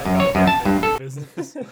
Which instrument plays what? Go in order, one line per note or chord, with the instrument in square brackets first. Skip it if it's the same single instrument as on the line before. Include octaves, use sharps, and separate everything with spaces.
[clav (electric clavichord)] F#2
C#5
F#2
A5
G2
A4